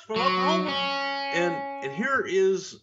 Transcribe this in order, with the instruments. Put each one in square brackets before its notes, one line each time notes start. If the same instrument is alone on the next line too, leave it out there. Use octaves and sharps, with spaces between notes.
[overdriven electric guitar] F#3
C#4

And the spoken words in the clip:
from Oklahoma. And and here is